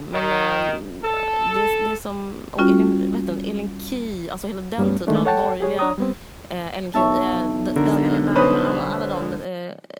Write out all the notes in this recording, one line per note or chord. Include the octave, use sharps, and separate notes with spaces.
D#3
A4
G3 C#4 F4 F#4
G2 G3 B3 C#4
D#3 G#3 A3 D4
A4 C#5 F#5 G5 A5
G4 G#4 C#5
D4 C#5 A#5 D#6
G3 B3 C4
B1 C#5 E5 A5
D3 A#4
B2 C#4 B4 C5 D#6